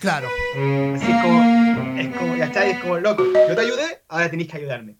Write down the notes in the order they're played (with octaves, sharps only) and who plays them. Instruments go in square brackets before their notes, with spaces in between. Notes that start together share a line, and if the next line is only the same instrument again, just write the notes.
[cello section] B4
C#3
A#3
C3
B3
B3
[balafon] F#4
D#5
A#4